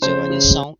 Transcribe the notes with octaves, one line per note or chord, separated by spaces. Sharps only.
C#3 C5
C#3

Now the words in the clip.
działania są